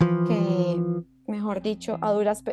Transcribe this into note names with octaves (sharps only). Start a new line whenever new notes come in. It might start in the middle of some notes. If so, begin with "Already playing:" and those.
E3 F3